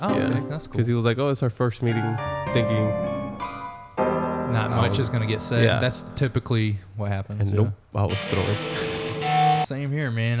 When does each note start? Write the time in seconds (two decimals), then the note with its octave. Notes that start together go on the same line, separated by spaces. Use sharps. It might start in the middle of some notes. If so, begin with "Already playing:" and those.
0.08 A#2 C4 D4 G4
1.88 C#3 D4 F5 F#5 G#5
2.18 D5 A#5
2.47 C2 G#2 F3 C5 D5 C6
3.04 C#4 C#6
3.40 B4 F5 C6 D6 D#6
3.97 E1 G3 G4 C5 D#5 A5
8.10 G3 A#3
8.27 D#2 E3 B4
8.62 A4
9.21 D#3 E3 A4 F#5